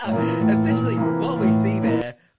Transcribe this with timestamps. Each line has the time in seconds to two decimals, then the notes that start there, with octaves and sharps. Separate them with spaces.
0.04 A2
0.11 A#2 E3 A#3 F4 A#4
0.40 A2
0.68 A#2
0.96 C3 E3 A#3 F4 A#4
1.36 A#2
1.39 A2
1.82 A#2 E3 A#3 F4 A#4